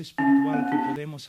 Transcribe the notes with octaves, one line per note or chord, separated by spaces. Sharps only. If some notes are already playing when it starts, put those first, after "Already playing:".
C#4
B3
D4